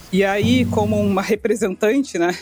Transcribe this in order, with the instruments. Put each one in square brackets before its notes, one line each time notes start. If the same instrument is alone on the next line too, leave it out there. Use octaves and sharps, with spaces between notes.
[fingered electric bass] A#1 G2 F#3 A#3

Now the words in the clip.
E aí, como uma representante né,